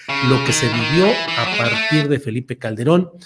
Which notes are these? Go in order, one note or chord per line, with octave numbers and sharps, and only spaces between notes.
C#3
D#3
E3
D#3
E3
E3
F#3
G#3
G#3
A3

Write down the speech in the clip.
lo que se vivió a partir de Felipe Calderón